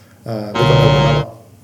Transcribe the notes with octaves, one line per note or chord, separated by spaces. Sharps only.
C2 A#2 D3 F#3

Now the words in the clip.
du kan jobbe med. Da.